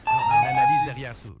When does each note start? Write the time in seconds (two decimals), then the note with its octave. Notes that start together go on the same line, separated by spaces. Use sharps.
0.07 A5
0.19 A#5
0.31 G#5
0.43 F#5
0.55 G#5